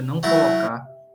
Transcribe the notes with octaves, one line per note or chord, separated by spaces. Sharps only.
F#3 A3 E4